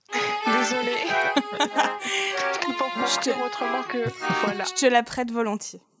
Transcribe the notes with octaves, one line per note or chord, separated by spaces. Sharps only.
G#4
A3 D4 G4 A4
F#4 G#4 B4 E5 G5
G#3 C4 D#4 G#4
G4
C#4 F#4 A#4 C#5
F4
G3 A#3 C#4
G#4
C4 E4 G4
F#4
A#3 D#4 F#4 G4